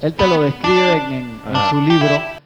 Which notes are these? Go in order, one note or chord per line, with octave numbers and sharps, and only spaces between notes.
B3
D4
D4
G4
E4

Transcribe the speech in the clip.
Él te lo describe en, en su libro.